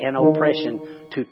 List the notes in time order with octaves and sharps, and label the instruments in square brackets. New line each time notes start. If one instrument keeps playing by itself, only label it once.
[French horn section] D#3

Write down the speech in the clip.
and oppression to